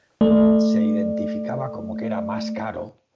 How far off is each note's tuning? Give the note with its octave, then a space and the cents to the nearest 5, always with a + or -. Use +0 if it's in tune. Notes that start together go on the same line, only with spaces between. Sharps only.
A3 +0 D5 +30